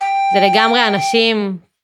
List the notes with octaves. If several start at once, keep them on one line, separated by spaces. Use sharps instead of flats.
G5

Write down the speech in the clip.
זה לגמרי אנשים